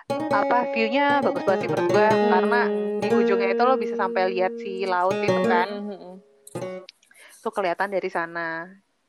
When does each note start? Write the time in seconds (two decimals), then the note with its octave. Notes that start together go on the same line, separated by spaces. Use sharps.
0.10 C#4
0.20 D#4
0.31 C#4
1.10 C4
1.22 C#4
1.36 D#4
1.48 G#3
1.61 F3
1.69 D#3
1.77 F3
1.89 F#3
1.94 G#3
2.10 G#3
3.02 G#3
3.10 A#3
5.11 G#3
5.28 F#3
5.44 A#3
6.55 F3
6.61 F#3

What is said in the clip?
apa view-nya bagus banget sih menurut gue hmm. karena di ujungnya itu lo bisa sampai lihat si laut itu kan. Hmm. hmm, hmm. Tuh kelihatan dari sana